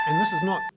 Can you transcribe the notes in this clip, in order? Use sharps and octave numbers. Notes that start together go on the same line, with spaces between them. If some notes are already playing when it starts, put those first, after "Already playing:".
Already playing: A5